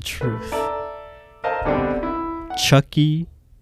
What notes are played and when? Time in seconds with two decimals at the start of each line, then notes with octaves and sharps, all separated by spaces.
0.21 A3 B4
0.52 A4 D5 E5 A#5
1.44 A4 A#4 C5 D#5 F5 A5
1.65 B2 D3 G3 C4 D4
2.03 E4
2.50 F#5